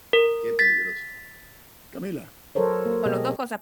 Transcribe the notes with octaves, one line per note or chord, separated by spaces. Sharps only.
A#4
A6 B6
F#3 A4 A#4 C5 C#5
A#3
B2 G4 G#4 D#5